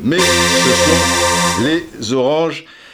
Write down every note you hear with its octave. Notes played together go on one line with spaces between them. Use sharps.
F2 C5 A#5 D6 A6 B6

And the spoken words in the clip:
Mais ce sont les oranges